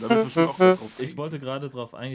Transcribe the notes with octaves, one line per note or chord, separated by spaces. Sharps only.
A#3
A3
E3
F#3